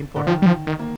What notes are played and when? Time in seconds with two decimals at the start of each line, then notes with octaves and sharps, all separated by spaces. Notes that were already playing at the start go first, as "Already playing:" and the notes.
0.16 D3
0.27 D#3 F3
0.42 G3
0.46 F3
0.67 D#3
0.79 A#3